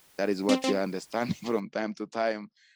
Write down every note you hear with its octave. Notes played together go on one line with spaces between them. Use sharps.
C4
C4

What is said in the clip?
That is what we are understanding from time to time.